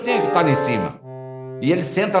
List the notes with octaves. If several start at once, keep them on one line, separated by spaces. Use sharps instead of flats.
D4 G4 G#4 F5 A#5
C#3 A4 C5 D5
C3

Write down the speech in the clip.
tenho que estar lá em cima? E ele senta